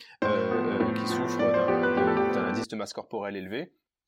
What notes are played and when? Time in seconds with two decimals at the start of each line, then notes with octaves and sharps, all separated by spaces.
0.22 A2 C5
0.51 F3 B3
0.80 A2
1.10 F3 B3
1.39 A2 D5
1.54 C5
1.68 F3 B3 G4
1.83 B4
1.97 A2 G4
2.07 A4
2.17 G4
2.27 F3 B3